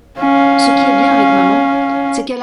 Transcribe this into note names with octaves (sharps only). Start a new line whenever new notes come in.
C#4 F5